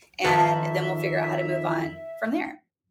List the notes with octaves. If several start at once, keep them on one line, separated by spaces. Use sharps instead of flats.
F2 D#3 B4 E5 F5 A5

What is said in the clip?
and then we'll figure out how to move on from there.